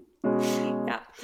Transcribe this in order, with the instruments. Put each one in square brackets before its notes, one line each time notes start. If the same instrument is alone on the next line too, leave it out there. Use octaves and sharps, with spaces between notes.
[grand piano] B2 G#3 C#4